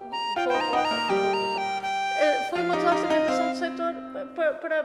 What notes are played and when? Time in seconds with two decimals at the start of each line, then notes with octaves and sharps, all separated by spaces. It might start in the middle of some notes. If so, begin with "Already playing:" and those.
Already playing: G4 G5
0.12 A#5
0.36 F4 F5 G5
0.49 C5 G5
0.54 D#4 D#5
0.61 A#5
0.73 D#4 D#5 G5
0.85 A#5
0.91 A#3 A#4
1.09 G3 G4 G5
1.34 A#5
1.58 G5
1.82 G5
2.55 F3 F4 F5
2.73 D#4 G4
2.92 D#4 G4
3.04 F5
3.10 D#4 D#5
3.28 C4 F5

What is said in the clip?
estou a falar certo, não estou a eh, foi uma desorçamentação do setor para, para,